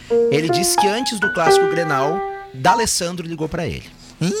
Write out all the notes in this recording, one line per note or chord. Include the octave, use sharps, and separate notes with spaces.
A#3
F4
G#5
F#6
G4
A#5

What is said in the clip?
Ele disse que antes do clássico Grenal, D'Alessandro ligou pra ele.